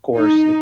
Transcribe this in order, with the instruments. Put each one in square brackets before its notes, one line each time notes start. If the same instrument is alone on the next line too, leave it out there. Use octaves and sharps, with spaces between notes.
[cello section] D#4